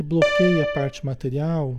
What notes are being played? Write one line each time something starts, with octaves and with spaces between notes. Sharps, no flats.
D5